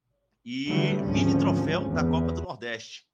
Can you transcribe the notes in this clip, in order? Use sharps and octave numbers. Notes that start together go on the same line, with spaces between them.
D3 E3 F#3 G3 A3
G#1 D2 F3 C#4
E2